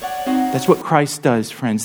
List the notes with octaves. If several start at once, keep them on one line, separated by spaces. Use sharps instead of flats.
C#5 D5 F#5
C4 D#4 F#4 C5 C#5 F#5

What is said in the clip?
That's what Christ does, friends.